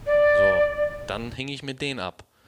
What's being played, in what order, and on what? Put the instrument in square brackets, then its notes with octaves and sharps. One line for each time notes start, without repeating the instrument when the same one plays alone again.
[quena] D5